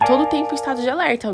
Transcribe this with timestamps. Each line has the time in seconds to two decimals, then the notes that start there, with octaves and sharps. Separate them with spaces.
0.01 A#4 D5 F5 G#5 A5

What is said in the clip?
todo o tempo em estado de alerta.